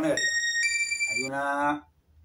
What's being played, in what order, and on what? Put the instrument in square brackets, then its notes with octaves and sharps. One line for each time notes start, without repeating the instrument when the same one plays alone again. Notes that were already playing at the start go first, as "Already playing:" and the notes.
[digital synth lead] A#6
D7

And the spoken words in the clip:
negativa. Hay una,